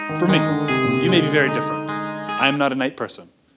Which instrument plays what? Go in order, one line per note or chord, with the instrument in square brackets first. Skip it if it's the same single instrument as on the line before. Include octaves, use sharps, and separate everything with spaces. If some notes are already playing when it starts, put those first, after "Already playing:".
Already playing: [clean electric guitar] G#3 D#4
[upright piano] D#3
[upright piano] D#3 [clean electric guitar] G#3
[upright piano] D3
[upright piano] C3 [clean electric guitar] G#4
[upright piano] A#2
C3
C3
[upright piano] D3 [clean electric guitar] G#3
[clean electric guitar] D#4
G#3
G#4